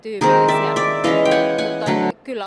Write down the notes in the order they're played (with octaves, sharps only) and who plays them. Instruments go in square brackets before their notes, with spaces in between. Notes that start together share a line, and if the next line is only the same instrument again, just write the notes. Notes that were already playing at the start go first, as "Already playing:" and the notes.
[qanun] D#3 G#3 C4 G#4 A#4
D5 E5
D5 E5
E3 G#3 C#4 D#5 F5
G5
F#5 G#5
F#5 G#5
D3 F#3 A3